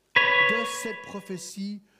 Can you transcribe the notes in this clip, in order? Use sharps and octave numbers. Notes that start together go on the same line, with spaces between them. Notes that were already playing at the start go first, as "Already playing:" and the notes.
B4 C#5